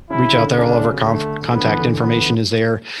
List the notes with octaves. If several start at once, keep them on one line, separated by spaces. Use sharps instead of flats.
C#3 E4
D3
C#3 D4
B2
D3 A3
D3 B3
E3
D3
B3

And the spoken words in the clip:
Reach out there. All of our conf- contact information is there.